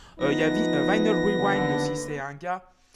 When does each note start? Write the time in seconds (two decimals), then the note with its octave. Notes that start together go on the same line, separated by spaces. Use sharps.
0.19 F3 A3 B3 D#4 B4 A#6
1.35 D#2 D3